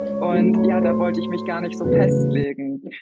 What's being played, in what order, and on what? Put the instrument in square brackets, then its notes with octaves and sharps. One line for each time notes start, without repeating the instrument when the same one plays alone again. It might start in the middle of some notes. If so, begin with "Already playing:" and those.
Already playing: [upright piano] C#2 C#5
A2 F#3 A3
C#5
C5
E2 C#3 F#3 A3 B4